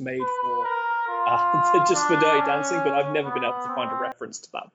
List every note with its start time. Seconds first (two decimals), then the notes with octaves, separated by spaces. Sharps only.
0.21 B4
0.64 A#4
1.08 F4
1.94 D4
2.37 C#4
3.25 B3
3.69 C4